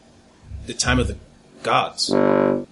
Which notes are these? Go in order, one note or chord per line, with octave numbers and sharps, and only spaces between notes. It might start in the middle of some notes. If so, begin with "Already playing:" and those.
G1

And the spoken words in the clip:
the time of the gods.